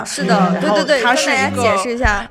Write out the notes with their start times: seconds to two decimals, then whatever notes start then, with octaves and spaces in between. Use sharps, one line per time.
0.14 F3 F#3 G4 C5 D#5
0.53 F#6 A6
0.97 C#5 F5 F#5 E6 F#6
1.33 G2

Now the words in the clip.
哦是的，对对对，它跟大家是一个解释一下。